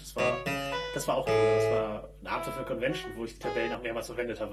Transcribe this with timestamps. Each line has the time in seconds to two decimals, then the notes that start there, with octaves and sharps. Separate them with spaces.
0.19 B2 C#5
0.46 C#3
0.72 B4
1.27 A2 G#4
2.35 E4
2.90 F#4
3.44 G#4